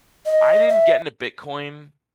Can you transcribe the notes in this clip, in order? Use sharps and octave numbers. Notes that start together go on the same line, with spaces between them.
D#5
E5